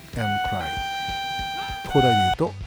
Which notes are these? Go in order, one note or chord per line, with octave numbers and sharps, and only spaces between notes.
F#5
G5
F#5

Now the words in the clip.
and cry。邦題で言うと、